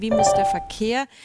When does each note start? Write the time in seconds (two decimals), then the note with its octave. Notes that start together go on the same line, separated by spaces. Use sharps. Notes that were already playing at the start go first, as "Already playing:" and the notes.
0.11 D5
0.19 G5
0.26 D5
0.34 G5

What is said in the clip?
Wie muss der Verkehr